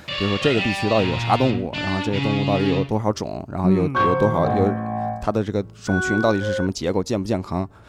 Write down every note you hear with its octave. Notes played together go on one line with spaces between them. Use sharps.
C#5 D5
D#5 F5
G3
A#2
D4
C#3
F3 F#3 C#6 G6
A1
F#4 F#6
C5